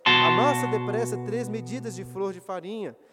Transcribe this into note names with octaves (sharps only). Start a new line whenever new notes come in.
B2 F#4 A5 C6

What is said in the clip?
Amassa depressa três medidas de flor de farinha